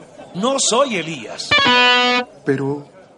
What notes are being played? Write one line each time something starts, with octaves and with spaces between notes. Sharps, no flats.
D5
C#5
B3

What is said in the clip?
no soy Elías. Pero